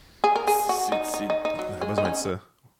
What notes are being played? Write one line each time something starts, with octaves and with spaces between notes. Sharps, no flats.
G#4
A#4
G#4
F#4
D#4
D#4
D#4
D#4
F#3
G#3
D#4
C#4